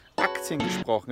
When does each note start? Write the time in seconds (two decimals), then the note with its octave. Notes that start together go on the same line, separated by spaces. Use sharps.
0.18 F#4 G#4 B4 C#5 A5
0.60 F#3 A#3 D4 F4 A4